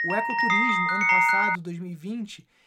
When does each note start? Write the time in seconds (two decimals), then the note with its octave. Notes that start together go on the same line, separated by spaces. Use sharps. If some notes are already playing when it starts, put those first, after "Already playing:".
Already playing: A#6
0.10 A#5
0.30 A#5
0.39 A#6
0.50 D#6 C7
0.69 D#6
0.89 F#6
1.01 C#7
1.09 A#5 C7
1.29 F#6